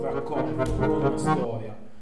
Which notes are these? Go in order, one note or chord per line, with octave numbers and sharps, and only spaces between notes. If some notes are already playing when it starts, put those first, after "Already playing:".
Already playing: F3 A#3 F4 A#4
C#3
C3 D#3
C3
C3 G#3 D#4 A#4
C#3
D#3 F#3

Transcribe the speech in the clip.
racconto, con una storia,